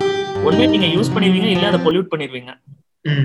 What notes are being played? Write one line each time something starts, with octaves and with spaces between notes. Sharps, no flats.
G4
G2
D#4
G3
D#3
C3
F#3
A#2
F3
C4